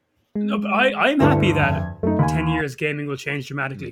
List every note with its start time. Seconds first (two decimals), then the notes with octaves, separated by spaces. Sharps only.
0.36 G#3
1.20 D2 G2 D3 E4 B4 C#6
1.62 F2 G#6
2.03 F#2 A3 D#4
2.19 D#2 G#5 B5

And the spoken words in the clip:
No, but I, I'm happy that in 10 years gaming will change dramatically.